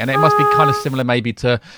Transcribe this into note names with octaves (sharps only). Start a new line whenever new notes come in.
G#4